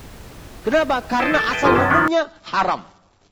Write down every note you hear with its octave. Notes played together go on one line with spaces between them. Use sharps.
D#4 E4 B4 C5 D#5 A5
A4 A#4 A5
G#4 B4 E5 G5 A5
G1 G#2 F3 E4 D#5
F#2 C3 B3 C#4 D4 A5
D#3 F3 B3 C#4 D4